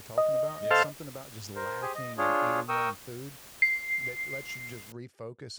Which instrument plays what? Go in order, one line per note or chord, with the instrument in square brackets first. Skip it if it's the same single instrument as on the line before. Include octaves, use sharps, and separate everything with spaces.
[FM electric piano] D#5
[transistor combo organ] A4 C5 F5
[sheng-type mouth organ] A#4 C5
G4 G#4 C5 G#5
D#5
D4 F4 G#4 C#5
A#4 G5 C#6 D#6 E6
[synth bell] C7